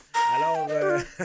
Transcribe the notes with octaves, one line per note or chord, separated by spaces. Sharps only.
A#5
G5
D#5
G4
F4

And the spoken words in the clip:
Alors, euh,